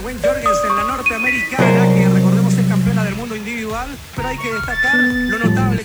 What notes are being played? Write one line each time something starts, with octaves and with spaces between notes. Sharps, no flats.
D5
D#6
C#6
D#7
B6
C2 F#3 A#4 C5
C#2 A#5
C#6
F6
A6
B3
A2 F3 G3